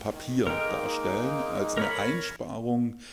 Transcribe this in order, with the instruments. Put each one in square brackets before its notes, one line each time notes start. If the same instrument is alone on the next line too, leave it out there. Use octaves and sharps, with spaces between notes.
[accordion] D#3
[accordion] G#3 A#3 D#4 [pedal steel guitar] A#4 G5
[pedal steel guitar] A#4 C#5 B5